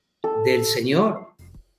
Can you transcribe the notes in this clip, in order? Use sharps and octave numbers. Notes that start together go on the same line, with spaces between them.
A4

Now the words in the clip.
del Señor